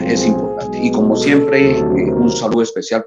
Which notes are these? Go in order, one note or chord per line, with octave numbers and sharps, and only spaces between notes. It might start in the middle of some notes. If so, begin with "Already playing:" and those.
Already playing: B1 A2 F3 G#3 C4
G#4
B1 B2 G#3
A4
D2 C3 D#3 F#3
A#4